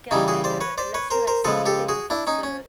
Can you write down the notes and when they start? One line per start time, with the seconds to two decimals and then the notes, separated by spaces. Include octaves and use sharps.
0.11 C#3 E3 G3 C#4 D#4
0.28 F#4 G#4
0.44 C5 D5
0.61 B4 C#5
0.78 C5 D5
0.94 B4 C#5
1.10 A#4 C5
1.27 A#4 C5
1.44 C#3 F3 G#3 A4 B4
1.66 G4 A4
1.89 F#4 G#4
2.10 D4 E4
2.27 C#4 D#4
2.43 C#4